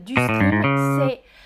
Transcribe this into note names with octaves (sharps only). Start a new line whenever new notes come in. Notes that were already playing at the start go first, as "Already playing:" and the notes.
B2
A2
G2
G#2
C#3